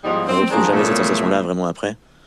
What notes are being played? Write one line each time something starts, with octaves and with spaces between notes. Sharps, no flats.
E2 G#2 F3 G3 D#4
C4
D#3 F3 C4 D4 G#4
E2 A#2 C#3 A3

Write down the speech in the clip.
on retrouve jamais cette sensation-là vraiment après,